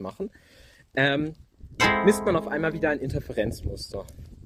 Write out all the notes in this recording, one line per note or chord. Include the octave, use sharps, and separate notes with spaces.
G#3 C4 E4 A4 C5 F#5